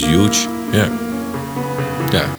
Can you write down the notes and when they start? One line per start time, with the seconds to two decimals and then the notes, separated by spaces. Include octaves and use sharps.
0.02 A#3
0.24 E4
0.46 E4
0.68 A#3
0.91 A#3
1.12 C#4
1.34 C#3
1.56 B3
1.78 C#3
2.00 E3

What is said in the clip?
is huge. Ja. Ja,